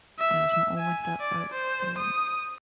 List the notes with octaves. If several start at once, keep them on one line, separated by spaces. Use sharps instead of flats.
E5
G#5
D5
C5
D#6